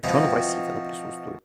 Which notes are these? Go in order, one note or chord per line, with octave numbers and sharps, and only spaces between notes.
B2 F3 C4 D#4 E4